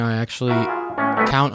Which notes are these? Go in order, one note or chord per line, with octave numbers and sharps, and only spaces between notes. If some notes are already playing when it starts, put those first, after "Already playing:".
E4 F#4 A#4
F4 G#4 F5
A2 C#4
D2 A3 B3 B4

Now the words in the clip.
I actually count